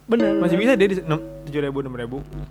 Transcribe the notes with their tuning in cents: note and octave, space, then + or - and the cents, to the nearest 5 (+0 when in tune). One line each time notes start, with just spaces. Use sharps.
E4 -20 C#5 +0